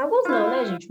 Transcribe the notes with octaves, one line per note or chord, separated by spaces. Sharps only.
E4 F4 C5 F5